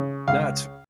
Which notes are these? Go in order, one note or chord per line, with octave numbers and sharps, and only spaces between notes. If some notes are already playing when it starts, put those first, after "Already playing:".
Already playing: C#3
C#2 F5